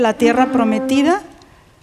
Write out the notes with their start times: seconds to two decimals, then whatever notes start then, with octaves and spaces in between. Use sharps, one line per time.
0.18 D4
0.33 C4
0.48 C4